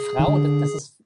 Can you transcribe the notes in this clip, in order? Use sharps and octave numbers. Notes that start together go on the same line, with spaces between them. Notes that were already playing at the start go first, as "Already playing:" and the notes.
Already playing: G#4
D#3
D3